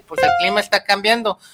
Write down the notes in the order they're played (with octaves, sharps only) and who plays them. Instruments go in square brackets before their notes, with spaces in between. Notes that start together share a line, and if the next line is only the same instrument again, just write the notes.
[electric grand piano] C5
F#5
F5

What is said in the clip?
pues el clima está cambiando.